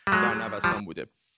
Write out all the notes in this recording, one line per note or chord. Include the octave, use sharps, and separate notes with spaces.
G3
F#3 G#3
F3 G3